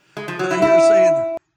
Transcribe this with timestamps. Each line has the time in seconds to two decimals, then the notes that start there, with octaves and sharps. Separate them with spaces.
0.17 G#3
0.28 F3
0.39 F#3
0.51 E4
0.62 E4